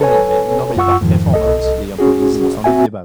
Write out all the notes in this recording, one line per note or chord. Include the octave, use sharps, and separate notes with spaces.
A4 B4 C#5 G#5
F#2 F4 F#5 C#6 E6
F2 G#2 D#3 F3
C2 A4 D#5
C#4 F#4 G#4
C4 F#4 E5 G#5